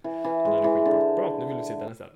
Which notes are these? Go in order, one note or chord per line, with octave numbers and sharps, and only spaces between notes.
E3
E3
G#3
E3
D3